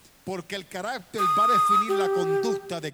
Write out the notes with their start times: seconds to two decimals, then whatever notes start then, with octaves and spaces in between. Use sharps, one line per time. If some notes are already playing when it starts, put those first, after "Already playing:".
1.19 D#6
1.89 G4